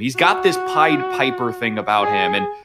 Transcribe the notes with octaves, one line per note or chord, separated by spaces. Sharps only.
F#4
G#4